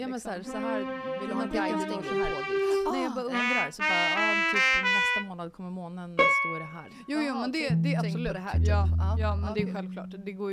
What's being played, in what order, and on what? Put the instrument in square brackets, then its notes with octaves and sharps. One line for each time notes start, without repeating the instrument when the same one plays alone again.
[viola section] C4
D#4
G4
[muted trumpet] B3
D#4
E4
C4
B4
[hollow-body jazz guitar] C#5
[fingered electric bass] E3
E2
F#3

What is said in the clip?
Ja men liksom, så här, så här Vill du ha en guidning står så här. på ditt? Nej jag bara nej. undrar, så bara, ja typ nästa månad kommer månen stå i det här. Jo, jo, Jaha, men det, tänk- det är absolut. det här, typ. ja, Ja. ja, men Ja, det är självklart. Det går